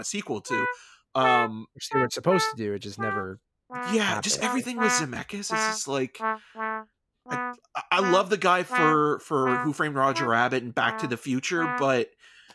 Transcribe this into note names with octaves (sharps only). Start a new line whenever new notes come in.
B4
A4
A4
A4
G4
B3
B3
B3
A3
A3
A3
B3
B3
B3
B3
E4
A3
B3